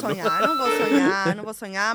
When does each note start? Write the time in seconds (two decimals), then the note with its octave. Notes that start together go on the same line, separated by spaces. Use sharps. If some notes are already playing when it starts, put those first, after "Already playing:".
0.24 E6
0.63 D4 A4 A#4